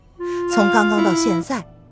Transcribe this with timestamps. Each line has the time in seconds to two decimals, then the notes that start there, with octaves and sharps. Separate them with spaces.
0.20 F4
0.52 F5
0.97 E4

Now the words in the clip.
从刚刚到现在。